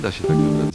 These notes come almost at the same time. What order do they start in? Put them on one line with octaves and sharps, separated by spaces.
G4 D#3 A3 D4